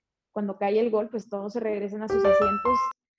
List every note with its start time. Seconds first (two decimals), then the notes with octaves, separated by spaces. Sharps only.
2.10 G4
2.25 D5
2.42 E6
2.65 C6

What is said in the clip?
cuando cae el gol pues todos se regresan a sus asientos